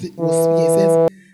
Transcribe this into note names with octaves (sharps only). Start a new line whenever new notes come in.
E3